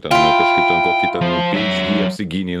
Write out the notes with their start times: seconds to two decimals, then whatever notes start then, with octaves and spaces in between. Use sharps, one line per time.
0.11 E4 F4 G5
1.21 F3
1.54 F#3 E5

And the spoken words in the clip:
ten kažkaip ten kokį ten PhD apsigynė.